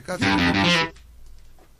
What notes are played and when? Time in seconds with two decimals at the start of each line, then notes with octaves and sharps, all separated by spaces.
0.22 G2
0.38 F2
0.54 G2
0.64 F3
0.75 E3